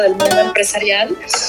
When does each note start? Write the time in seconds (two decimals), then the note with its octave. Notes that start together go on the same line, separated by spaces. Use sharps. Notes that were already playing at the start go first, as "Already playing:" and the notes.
0.20 D#4
0.25 C4
0.31 F#4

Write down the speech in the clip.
del mundo empresarial